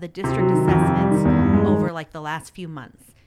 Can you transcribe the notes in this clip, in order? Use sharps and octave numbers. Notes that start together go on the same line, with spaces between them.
C3
F#3
D#3
F2
C3
G3
D#3
E2
G2
G#3
D#3